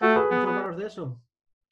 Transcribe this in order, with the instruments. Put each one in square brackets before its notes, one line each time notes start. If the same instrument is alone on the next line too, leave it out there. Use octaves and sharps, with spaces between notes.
[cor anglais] A3 [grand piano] F#4 A4
[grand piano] G#4 B4
[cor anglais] B3
B3